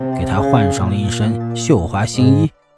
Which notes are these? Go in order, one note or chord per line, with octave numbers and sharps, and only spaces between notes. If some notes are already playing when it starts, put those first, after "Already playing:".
Already playing: C3
C#3
A#2
G#2